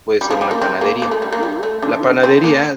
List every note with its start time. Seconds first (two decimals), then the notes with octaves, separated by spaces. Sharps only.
0.21 G3
0.31 F3
0.41 G3
0.51 A#3
0.62 C4
0.81 A#3
1.02 A#3
1.11 A3
1.22 G3
1.33 A#3
1.43 G3
1.63 A3
1.82 D3 D4
2.23 C4
2.44 A#3